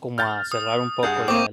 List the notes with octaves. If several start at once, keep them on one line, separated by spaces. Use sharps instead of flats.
F6 G6 A6
D#6
G2 G#4 F#5 G6
A#3 C4 C#6 D6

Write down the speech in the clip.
como a cerrar un poco ya